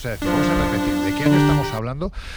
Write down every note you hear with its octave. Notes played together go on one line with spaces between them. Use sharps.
F#2 F3 D4
D3 G4 A#5 F#6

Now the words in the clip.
sea, decir, vamos a repetir, ¿de qué año estamos hablando